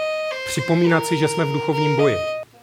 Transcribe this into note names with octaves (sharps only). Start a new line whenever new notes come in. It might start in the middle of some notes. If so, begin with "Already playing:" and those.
Already playing: D#5
C5
C5
A#4
A#4
D#5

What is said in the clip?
Připomínat si, že jsme v duchovním boji.